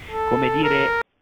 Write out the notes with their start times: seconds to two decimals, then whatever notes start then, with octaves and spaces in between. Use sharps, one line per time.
0.10 A4
0.63 A#4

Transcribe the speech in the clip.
come dire